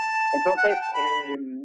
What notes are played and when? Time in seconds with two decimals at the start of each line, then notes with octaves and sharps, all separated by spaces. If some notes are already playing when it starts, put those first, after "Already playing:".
Already playing: A5
0.57 F#5
0.69 G5
0.81 A5
0.94 B5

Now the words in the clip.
Entonces, eh,